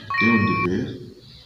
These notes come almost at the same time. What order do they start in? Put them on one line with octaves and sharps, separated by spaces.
C#6 A#6 D7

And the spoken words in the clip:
tem o dever